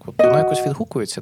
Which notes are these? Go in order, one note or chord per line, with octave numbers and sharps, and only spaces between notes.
F#4 D#5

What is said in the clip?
От воно якось відгукується?